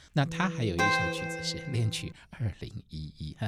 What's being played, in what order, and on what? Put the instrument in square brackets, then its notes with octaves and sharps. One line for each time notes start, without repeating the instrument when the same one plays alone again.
[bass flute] E3
[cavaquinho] C5 G5